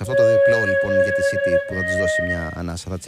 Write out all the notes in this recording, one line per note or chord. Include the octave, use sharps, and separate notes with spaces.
C#5
D#5